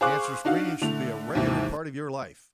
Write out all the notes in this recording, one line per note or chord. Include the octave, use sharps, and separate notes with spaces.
G#4 C5 F5 C#6 D6 F#6
D4 D#4 F#4 F5
D3 A3 E4 F7
D#2 G#2 C3 D#3 E3